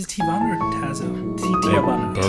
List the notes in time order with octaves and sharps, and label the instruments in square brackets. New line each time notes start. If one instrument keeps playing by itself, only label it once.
[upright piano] A2 [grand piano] G#5
[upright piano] E3 G#3 [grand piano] A5
[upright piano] A2 [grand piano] C#6
[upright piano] E3 G#3
B1
A2 G#3
[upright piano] B1 [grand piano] C#6
[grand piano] D#6
[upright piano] A2 G#3 [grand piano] C#6
[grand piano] B5
[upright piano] B1 [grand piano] A5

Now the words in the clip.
it Teavana or Tazo? T They Teavana. both.